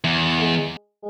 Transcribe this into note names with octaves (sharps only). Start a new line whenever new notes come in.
E2